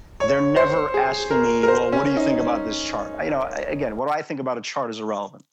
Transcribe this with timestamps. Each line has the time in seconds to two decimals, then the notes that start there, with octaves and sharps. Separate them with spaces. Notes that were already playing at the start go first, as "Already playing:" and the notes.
0.20 C#5
0.56 C5
0.94 G#4
1.31 A#4
1.63 A#4
1.68 C5
1.92 C#4
2.17 D#4